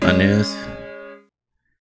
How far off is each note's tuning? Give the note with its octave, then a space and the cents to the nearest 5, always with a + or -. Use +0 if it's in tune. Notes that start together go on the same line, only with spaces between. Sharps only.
G#3 -30 C#4 +0